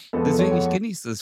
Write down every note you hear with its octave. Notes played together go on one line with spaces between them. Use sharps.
F2 F3 G#3 B3 A4
A4
C#5
F#5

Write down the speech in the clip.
Deswegen, ich genieße das.